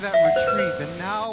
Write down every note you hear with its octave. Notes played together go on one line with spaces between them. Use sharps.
E5
F#5
C5
B4
C5